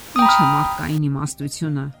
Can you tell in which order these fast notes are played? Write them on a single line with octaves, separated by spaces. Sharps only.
D#6 G5 A#5 B5 F6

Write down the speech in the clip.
ինչը մարդկային իմաստությունը